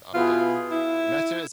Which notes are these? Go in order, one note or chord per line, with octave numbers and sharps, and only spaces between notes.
B2 B3 E4 F4 G#4
E4